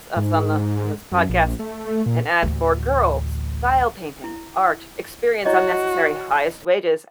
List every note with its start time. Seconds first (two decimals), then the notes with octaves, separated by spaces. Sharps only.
0.17 G#2
1.12 F#2
1.29 A#1
1.59 A3
2.06 A#2
2.43 A1 D2
4.24 E4
5.45 E4 F#4 C#5 D#5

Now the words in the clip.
us on the on this podcast: an ad for girls. Dial painting, art, experience unnecessary, highest wages,